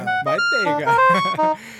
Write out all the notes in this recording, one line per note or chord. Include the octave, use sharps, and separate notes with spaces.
F#5
D#5
F6
D4
A#4
C5
C#6
D#4